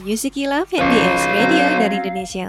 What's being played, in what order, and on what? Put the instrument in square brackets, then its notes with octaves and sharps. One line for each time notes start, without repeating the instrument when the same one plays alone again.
[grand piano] C#2 F3 [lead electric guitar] B4 C#5 [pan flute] F5
[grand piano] F#3 C4 C#4